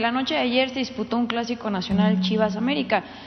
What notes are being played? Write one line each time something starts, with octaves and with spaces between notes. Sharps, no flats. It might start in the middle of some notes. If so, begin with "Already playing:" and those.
F#3 G3